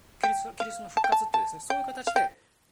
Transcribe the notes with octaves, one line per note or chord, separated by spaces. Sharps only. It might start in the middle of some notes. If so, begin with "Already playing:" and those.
G5
F5
A5
G5
A5
A5
G5
F5
G5